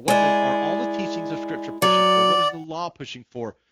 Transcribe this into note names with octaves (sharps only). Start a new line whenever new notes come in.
G#3 E4 D5 G#5
F#3 D5